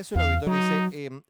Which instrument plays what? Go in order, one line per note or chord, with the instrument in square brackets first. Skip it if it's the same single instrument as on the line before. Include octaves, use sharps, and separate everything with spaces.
[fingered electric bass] E2 [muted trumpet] F5
[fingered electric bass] F#3 [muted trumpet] D#4